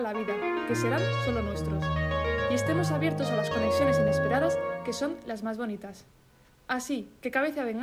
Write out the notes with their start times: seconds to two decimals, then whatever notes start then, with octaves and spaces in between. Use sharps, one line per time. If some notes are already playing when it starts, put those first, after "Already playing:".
0.14 A#3 C#5
0.28 G#4
0.42 A#3 F4
0.57 D#4
0.69 A#2 F4
0.84 A#4
0.98 A#2 C#5
1.13 C#5
1.26 D#2
1.54 D#3
1.82 D#2 C#5
1.96 D#5
2.11 G#3 C#5
2.24 A#4
2.38 G#2 C#5
2.66 D#3
2.94 G#2
3.22 A#3 D#5
3.51 F2 C#5
3.79 D#3
4.07 F2
4.35 A#3
4.63 A#3